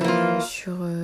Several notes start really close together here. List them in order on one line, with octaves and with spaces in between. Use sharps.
E3 A#3 F4